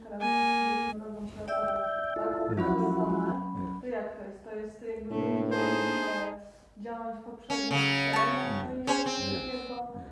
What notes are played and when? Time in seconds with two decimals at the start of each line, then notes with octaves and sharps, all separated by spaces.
0.21 A#3 G#5
1.48 D5 E5 G5 E6
2.16 E4 F4 A4
2.58 F3 F#3 C#4 E4 F#4 B5
5.11 A2 C3 A3 A#3 D4
5.52 D#4 G#4 A4 C5
7.50 C#4
7.71 C#3 F#3
8.13 A5 C#6
8.87 C#4 G#4 C5
9.06 C4